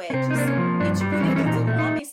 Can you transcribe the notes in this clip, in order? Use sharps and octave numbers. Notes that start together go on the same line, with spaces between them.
C#4
C3 C4
D#4
A#3 D4
C#4
F3
G2 D4
G3
D4
E3 C#4
C4
C#4
A#2 D#4
A3
D#4